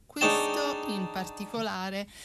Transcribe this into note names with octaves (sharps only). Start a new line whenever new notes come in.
D4 D#4 G#4 C#5 G5 A5